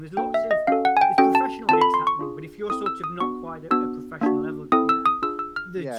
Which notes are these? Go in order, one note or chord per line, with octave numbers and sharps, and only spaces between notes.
A#3 D4 F#4 A4 G5
E5
D#5
C#4 F#4 A4 F5
F#5
G#5
G5
C#4 F#4 A4 G5
A5
C4 F4 A4 A5
B5
C6
C#6
D4 F4 G#4
C4 E4 A4 D#6
E6
D#6
B3 D4 F#4 C#6
B3 D4 F#4 E6
A#3 D4 F#4
C4 E4 A4 D#6
E6
D#6
D4 F4 G#4 E6
E6
F6